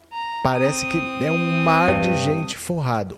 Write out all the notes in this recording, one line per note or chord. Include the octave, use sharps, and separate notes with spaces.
A#5
C4 D#6
G2